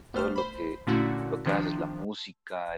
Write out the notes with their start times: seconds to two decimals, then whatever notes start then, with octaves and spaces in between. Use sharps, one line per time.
0.13 G1 F2 A3 C5 F6
0.36 C5 B5
0.87 A#2 D3 A3 C#4 E4 F#4
1.46 C3 D#3 F3 D4